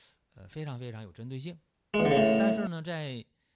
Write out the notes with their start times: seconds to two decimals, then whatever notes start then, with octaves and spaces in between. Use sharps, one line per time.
1.94 G#3
2.00 E2
2.05 D3
2.11 C#3
2.17 A2